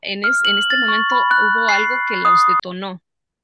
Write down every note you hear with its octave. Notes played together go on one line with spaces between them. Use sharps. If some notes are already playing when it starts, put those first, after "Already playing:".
F6
F#7
A6
C#6
B5
F#6
C7
D#6